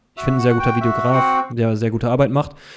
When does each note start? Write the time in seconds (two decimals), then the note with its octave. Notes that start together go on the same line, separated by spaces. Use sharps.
0.17 F#4 E5
0.39 F#5
0.49 F#4
0.60 G5
0.81 F#4 E5
1.13 C4 F#5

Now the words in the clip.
ich finde ein sehr guter Videograf, der sehr gute Arbeit macht.